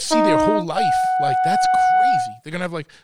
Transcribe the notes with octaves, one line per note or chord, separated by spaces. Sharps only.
D#4
F#5